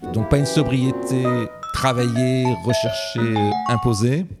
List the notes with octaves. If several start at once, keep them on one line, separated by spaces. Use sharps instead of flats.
D#1 B3 F#4 F#5
A#3 E4 G4
F#2 E3 G4 G5
A#2 F#3 C4
D#4 A#4 B4 D#5
E6
D6
C#4
E5
A5
E5
C#5
A3
G#5
F#5
C#6